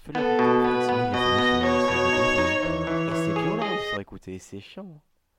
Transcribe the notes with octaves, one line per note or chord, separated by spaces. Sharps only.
B3 A4
B2
B3 B4
B3
B2 D#5
B3
B2 C#5
B2
D#4
D#4
E3 C#5
E3
E3
G#4
G#4 D#5